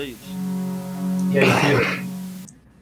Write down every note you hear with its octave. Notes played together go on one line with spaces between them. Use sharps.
C#3 F#3